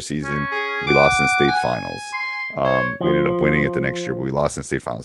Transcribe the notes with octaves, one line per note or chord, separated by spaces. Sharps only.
C#4
G#4
F#5 D6
G#5
C6
C5 C#5
F3